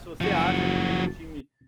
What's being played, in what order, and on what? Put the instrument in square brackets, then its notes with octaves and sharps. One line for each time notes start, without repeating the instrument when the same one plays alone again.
[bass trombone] F#1 [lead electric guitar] F3 F#4